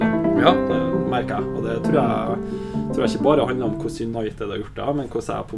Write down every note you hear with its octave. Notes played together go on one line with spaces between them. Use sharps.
E3 A3
E4
G2 E4
D4
G2 C4
E3 C4
C2
C3
C2
E3
E3 A3
C2
C2
C2
D3 A3
C4
G2
A3
G2 D4
G2
D3 E4